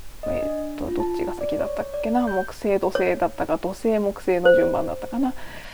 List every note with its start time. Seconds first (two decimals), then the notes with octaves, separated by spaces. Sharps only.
0.23 D#5
0.42 D4
0.88 F4
1.00 A5
1.41 D5
1.59 C#5
1.94 D5
2.27 G6
2.95 C#5
4.45 C5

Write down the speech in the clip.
えーと、とどっちが先だったっけな木星土星だったか土星木星の順番だったかな